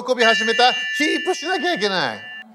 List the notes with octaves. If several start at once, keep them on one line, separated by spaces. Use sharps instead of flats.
A6 B6 D7 F7 F#7